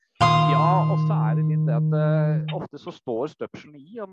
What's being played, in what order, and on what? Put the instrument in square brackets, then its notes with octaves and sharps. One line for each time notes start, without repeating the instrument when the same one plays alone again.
[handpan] A#2 [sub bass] D#3 [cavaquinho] F5 C6 D#6